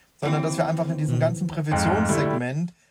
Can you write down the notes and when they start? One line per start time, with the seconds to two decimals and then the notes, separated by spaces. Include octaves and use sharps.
0.23 D#2 E3 C4
1.71 F2 G#2
2.09 D2 G3 A3 E4